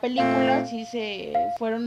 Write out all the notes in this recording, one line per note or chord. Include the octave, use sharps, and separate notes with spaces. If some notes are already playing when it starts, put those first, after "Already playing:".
A#2 A3 C4 F5
F5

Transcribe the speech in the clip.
película sí se fueron